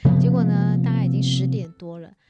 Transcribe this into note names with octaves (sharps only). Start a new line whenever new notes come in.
C3 F3 A#3 B3